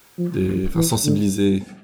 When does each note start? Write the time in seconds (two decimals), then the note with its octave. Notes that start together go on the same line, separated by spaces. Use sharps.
0.18 F3
0.47 F3
0.76 E3
1.04 D3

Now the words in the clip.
des, enfin, sensibilisé